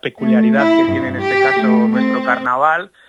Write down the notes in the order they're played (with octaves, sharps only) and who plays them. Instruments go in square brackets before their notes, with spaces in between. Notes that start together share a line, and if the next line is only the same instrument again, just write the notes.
[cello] A3
E4
G2
G4
A3
C4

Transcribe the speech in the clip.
peculiaridad que tiene en este caso nuestro carnaval.